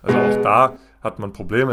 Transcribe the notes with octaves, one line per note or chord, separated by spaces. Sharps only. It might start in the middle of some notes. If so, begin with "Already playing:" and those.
B2 G#3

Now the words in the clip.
Also auch da hat man Probleme.